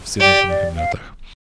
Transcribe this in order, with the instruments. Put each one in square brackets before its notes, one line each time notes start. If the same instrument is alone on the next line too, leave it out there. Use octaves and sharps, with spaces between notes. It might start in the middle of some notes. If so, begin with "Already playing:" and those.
[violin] G4 [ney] D5
[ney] D5
F5